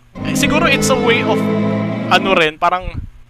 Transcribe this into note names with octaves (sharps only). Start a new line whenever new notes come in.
G2 D#3 G#3 C4 C5
B4
A4
A2 E3 G#3 C4 E4
A#2 F3 G#3 C#4 E4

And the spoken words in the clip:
siguro it's a way of, ano rin, parang